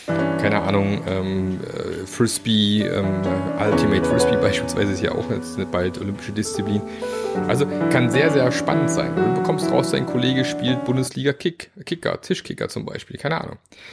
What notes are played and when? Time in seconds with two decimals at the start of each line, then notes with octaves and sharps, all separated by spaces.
0.08 G2 E3 D4
0.19 C#4
0.43 C#4
2.80 D4
3.03 E3 E4
3.26 C#4
3.49 D4
3.66 B4
3.72 E2 C#3 E3 C#4 C#5
4.02 B4
4.10 C#5
4.20 B3 B4
6.45 A4
6.54 G4
6.65 A3 A4
7.02 B4
7.12 A4
7.24 G4
7.35 G2 D3 F#3 F#4
7.71 D4
7.80 E3 E4
8.14 C#4
8.26 D4
8.71 E3 E4
9.16 F#3 F#4
9.62 E3 E4
10.08 D4
10.38 D4
10.68 C#4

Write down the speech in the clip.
keine Ahnung, ähm, äh, Frisbee, ähm, Ultimate Frisbee beispielsweise ist ja auch jetzt eine bald olympische Disziplin. Also kann sehr, sehr spannend sein. Oder du bekommst raus, dein Kollege spielt Bundesliga Kick, Kicker, Tischkicker zum Beispiel, keine Ahnung.